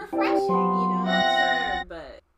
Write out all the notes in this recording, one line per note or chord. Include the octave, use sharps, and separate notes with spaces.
C3 E4 D5 G5
F3 F#3 B3 C6
C4 E5 F#5 A#6
F4 A6